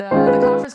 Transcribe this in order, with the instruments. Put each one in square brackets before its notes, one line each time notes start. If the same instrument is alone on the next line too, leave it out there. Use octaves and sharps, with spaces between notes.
[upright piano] D#3 G#3 C#4 F4 C5
B4
B4